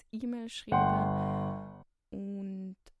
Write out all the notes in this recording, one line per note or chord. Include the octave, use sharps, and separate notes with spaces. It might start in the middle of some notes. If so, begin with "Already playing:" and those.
G1 F#5 G5 C6